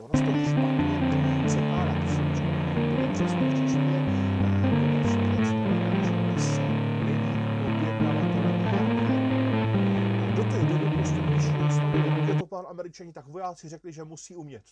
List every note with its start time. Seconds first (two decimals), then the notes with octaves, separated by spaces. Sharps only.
0.14 D3 C4
0.35 D4
0.46 D3
0.57 C4
0.79 F2 D4
1.01 C4
1.12 D3
1.23 C4
1.44 D3 A3
1.77 F2
2.10 D3
2.43 F2
2.76 D3 A#3
2.98 C4
3.08 G2
3.20 F3
3.41 D3 C4
3.74 D3
4.07 G2
4.40 G2
4.64 C4
4.72 D3 A#3
5.04 G2 A#3
5.38 A2 A3
5.66 G3
5.71 A2 F3
5.93 G3
6.04 A2 F3
6.36 A2 D3
6.69 A2
7.02 A2
7.34 A2
7.68 A2
8.00 A2 D#3
8.22 F3
8.33 A2
8.44 F3
8.65 A2 A3
8.73 G3
8.80 A3
8.87 A#3
8.99 A2
9.09 C4
9.30 A2 C4
9.53 A3
9.64 A2
9.74 G3
9.96 A2
10.30 A2
10.62 D3 D#3
10.94 F2
11.28 D3
11.60 D3
11.94 D3 D#3